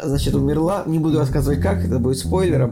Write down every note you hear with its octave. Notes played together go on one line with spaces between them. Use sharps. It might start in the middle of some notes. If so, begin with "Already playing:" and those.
D1
G#3
C3
F#1
F2
E2
C3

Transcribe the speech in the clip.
значит, умерла, не буду рассказывать как, это будет спойлером,